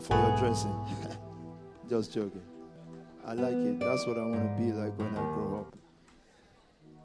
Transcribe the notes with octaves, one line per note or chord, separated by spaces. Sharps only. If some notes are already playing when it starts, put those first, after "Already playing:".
B1 G#2 A3 B3 G#4
B3
D5
G#2
A2
D#2